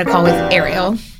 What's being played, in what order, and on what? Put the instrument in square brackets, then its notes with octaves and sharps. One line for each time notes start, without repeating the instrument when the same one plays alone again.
[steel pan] C#4 A#4 E5 [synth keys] B4 F#5
[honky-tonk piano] E2 [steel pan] F#4 G4 G5 [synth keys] B4 D5 F5